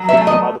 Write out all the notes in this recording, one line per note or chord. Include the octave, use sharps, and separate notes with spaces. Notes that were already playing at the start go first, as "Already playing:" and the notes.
Already playing: F#3
E5
A3
D#5